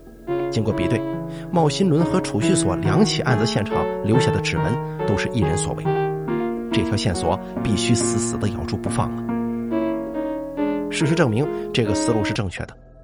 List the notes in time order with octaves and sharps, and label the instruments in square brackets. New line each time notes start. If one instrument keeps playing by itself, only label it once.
[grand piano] C#3 [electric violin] F4
[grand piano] C#3 [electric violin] E4
[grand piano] E3
C#3
[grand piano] C#3 [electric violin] D#4
[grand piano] E3 [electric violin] E4
[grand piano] D#3 [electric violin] F#4
[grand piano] A3 [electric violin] G#4
[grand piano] F#3 [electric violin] A4
[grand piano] D#3 [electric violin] A4
[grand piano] D#3 [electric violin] A#4
[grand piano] F#3 [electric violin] A4
[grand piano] D#3 [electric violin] G#4
[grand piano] D#3 [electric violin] G4
[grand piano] A#3 [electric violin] F4
[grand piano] A#3 [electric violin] E4
[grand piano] F#3 [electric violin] F#4
[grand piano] A#2 [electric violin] F4
[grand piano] A#2
A#2
A#2
A#3
[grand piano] C#4 [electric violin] E4
[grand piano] C#4 [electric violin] D#4
[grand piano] G#3 [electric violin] D4
[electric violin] E4 [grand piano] A#4
[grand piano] G#3 [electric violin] F4
[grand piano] C#4 [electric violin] D#4